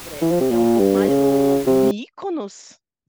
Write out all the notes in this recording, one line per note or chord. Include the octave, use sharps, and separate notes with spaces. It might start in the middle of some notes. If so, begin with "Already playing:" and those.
E3
F3
C3
A#2
G2
C#3
C3